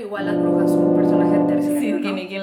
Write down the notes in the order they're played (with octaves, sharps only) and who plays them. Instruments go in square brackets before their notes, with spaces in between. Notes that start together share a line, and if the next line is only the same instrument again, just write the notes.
[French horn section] G#2 B2 F3 [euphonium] D4